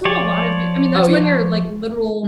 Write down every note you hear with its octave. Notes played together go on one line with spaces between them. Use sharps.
F3 C#5 D5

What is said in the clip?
when a lot of, I mean, that's Oh, when yeah. you're like literal,